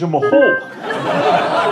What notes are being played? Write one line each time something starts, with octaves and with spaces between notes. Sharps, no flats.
G#4
D#4
C5